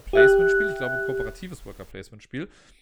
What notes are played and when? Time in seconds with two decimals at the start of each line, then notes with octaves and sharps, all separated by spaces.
0.13 G4 E5 F#6